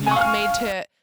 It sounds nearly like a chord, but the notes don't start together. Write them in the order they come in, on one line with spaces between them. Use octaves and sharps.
G#5 C#6 F5 F6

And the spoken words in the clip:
not made to